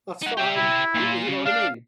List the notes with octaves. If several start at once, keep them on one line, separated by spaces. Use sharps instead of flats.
D#4 F#5
G4 E5 G5
E4
A#2 F4
C#3
D4 F5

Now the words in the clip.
that's fine," and you know what I mean?